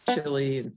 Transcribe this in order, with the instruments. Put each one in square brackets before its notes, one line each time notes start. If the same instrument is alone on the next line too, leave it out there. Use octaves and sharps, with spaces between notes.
[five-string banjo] B3